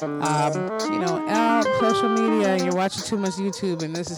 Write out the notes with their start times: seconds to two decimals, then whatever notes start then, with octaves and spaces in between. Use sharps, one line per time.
0.01 D#3
0.07 D3
0.22 D3
0.38 D#3
0.54 F#3
0.69 A3
0.86 D#4
1.01 F#4
1.17 D#4
1.33 D#4
1.49 D4
1.65 C5
1.80 G4
2.28 D#4
2.44 C4
2.60 C4